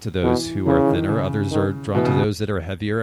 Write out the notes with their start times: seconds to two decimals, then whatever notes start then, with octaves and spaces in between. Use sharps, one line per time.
0.23 B2 E3
0.67 C#3 E3
0.87 D#3
1.09 C#3
1.51 D#3
1.94 B2 E3
2.05 C#3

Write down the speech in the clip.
to those who are thinner. Others are drawn to those that are heavier.